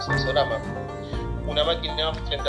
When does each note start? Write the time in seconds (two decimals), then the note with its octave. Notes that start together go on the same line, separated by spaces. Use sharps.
0.07 C#2 C#6 A6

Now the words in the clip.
sensorama, una máquina frente